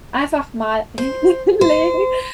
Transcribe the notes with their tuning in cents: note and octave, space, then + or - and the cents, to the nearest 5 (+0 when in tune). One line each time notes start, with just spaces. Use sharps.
C5 +0
C5 -30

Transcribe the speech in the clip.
Einfach mal hinlegen,